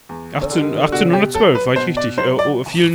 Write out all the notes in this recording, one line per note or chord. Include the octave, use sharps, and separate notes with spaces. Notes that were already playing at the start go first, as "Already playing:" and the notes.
E2
D3 G3
B2 F#4
G4
F#3 A4
B4
B2 C5
D5
F#3 C5
D5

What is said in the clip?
18, 1812 war ich richtig. Äh, oh, fielen